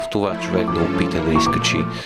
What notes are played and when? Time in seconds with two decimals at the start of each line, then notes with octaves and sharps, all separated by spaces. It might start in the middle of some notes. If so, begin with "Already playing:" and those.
Already playing: E5
0.27 F3 A3 E4
0.67 G2 F3 C#4 F4 A4 D6
1.07 E3 A#3 E4
1.35 C#6
1.46 A#2 F3 A3 D6